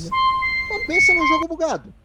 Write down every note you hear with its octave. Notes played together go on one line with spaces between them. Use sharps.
C6
C7
C#7
C6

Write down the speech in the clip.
Division. Pô, pensa no jogo bugado.